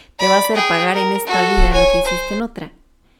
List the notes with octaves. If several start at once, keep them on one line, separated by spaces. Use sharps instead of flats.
D5 B5
G#4 G5
A#4
F#4 A4
C#5 G#5
C5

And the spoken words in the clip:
te va a hacer pagar en esta vida lo que hiciste en otra